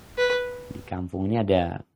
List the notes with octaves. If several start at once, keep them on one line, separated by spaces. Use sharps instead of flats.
B4